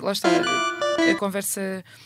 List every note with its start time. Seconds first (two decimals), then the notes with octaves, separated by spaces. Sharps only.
0.24 E4 F4 F5
0.43 D6 F#6
0.81 D5
0.98 E4 B6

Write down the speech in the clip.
Lá está, a conversa